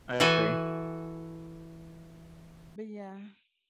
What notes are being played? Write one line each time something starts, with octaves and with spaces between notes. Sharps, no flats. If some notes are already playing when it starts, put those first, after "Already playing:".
E3 F#4 A4 G#5